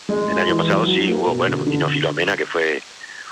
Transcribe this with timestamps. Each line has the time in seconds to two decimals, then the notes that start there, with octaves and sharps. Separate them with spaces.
0.09 G#3
0.29 G#3
0.48 E3
0.68 F#3
0.88 F#3
1.07 A#3
1.27 B2
1.47 D3
1.67 D3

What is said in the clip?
El año pasado sí hubo, bueno, vino Filomena que fue,